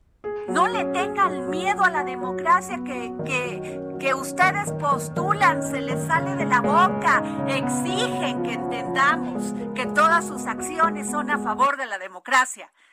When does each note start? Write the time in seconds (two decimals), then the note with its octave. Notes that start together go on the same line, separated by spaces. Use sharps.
0.24 G#4
0.48 F#3
0.73 C#4
0.98 G#4
1.23 F#3
1.47 F#3
1.72 F#3
1.96 F#4
2.21 F#3
2.45 F#3
2.70 B3
2.95 F#4
3.19 D#3
3.44 F#3
3.69 C#4
3.93 F#3
4.17 C#4
4.42 D#3
4.67 D#3
4.92 D#3
5.16 D#3
5.41 C#4
5.66 C#4
5.90 D#3
6.15 C#3
6.40 G#3
6.64 G#3
6.89 G#3
7.13 D#4
7.38 C#3
7.62 B3
7.87 F#4
8.12 B3
8.36 F3
8.61 F3
8.86 F3
9.10 B3
9.35 G#3
9.60 A#4
9.84 G#3
10.09 F#4
10.34 B3
10.58 F#4
10.83 G#3
11.07 B3
11.32 G#3